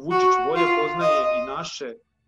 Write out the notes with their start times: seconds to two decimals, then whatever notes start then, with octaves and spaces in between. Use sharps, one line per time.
0.11 F#4
0.56 F4
1.00 D#5